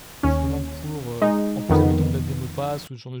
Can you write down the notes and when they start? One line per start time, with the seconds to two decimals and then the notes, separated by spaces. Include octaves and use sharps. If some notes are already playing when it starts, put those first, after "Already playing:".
0.23 D#2 C#4
1.22 G#3 D#4
1.70 F2 D#3 B3